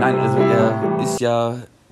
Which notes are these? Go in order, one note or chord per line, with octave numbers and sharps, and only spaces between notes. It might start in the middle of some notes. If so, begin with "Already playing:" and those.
Already playing: C3 G3 C4 E4
C3
G3 C4 E4
A2
E3 G3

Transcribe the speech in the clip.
Nein, also er ist ja